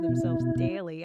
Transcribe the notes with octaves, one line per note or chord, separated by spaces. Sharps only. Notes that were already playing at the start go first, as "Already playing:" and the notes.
Already playing: E4
B2
B2
B2
B2